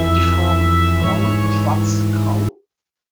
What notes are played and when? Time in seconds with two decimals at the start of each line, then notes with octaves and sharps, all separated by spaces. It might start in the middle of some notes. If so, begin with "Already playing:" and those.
Already playing: F2 E3 E5
1.04 G#2 E3 C#5